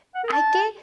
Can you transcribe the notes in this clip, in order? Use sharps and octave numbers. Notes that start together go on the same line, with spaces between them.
F#5
A#4
A5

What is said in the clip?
hay que